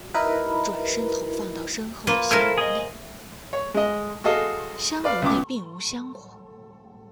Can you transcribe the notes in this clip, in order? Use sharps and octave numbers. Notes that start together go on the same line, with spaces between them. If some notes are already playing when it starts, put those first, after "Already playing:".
D#4 E4 A#4 B4
A#3 F4 B4
E4 A4 A#4 C5 G#5 F6
G#4 D#5
C#5
G#3 D#5
F#4 G#4 A4 D#5 F5
B4 D5 F5
C#2 B3 D6